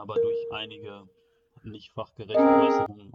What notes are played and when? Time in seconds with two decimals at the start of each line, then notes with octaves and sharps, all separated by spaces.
0.16 A#4
2.34 C4 C#4 G#4 A#4 D#5